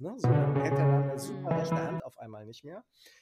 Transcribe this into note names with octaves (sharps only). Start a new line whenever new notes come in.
B2
D3
C#3
C#3
C#3
E3
E3